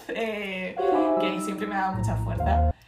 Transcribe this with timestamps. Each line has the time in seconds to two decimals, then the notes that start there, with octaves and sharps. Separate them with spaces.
0.76 F#4 G4 C5 C#5 F5 F#5
0.92 D#4 C5 E5 G#5 B5 D6
1.16 G3 D#4 E6
1.93 A#1 A2 A#5
2.36 D#2 C5 F5